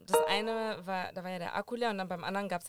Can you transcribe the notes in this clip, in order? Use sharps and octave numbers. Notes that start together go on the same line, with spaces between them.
A#4 D#5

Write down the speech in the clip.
das eine war, da war ja der Akku leer und dann beim anderen gab es